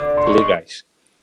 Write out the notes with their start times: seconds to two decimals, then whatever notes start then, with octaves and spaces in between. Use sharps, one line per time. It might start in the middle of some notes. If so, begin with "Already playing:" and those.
Already playing: D3 D6
0.17 C6
0.26 D#3 G#3 B3 C#6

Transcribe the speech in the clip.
legais.